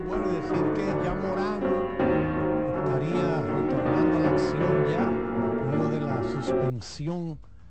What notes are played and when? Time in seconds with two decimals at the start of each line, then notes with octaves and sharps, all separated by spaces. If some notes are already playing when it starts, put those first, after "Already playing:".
Already playing: G2 D#3 F#3 F#4
0.12 G2 D#3 F#3
0.44 F#4
0.49 D2 D3 F#3 D#4
0.87 D2 D3 F#3 D4
1.24 G2 F#3
1.61 G2 F#3 C4
1.99 D#2 D#3 F#3 C4
2.36 D#2 D#3 F#3
2.74 F#2 D3 F#3
3.11 F#2 D3 F#3 A#3
3.48 D#2 D#3 F#3
3.68 C4
3.77 D4
3.86 D#2 D#3 F#3 D#4
4.24 D2 D3 F#3
4.60 D2 D3 F#3 D4
4.98 C2 A#2 F#3 A#3
5.35 C2 A#2 F#3 A#3
5.43 A3
5.51 A#3
5.72 C2 A#2 F#3 D4
6.10 C2 A#2 F#3
6.47 C3 F#3 C4